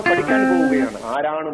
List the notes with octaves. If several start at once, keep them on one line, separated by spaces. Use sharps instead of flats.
F4
D3
C4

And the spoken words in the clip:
പഠിക്കാൻ പോവുകയാണ്. ആരാണ്